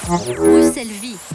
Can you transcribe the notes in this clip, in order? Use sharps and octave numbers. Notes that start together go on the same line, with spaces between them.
F3
G#2
B2
E2